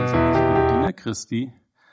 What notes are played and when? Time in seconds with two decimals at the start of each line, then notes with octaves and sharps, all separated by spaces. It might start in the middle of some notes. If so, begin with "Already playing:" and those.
Already playing: B2
0.13 E2 E4
0.34 B2 G4
0.55 E2 G4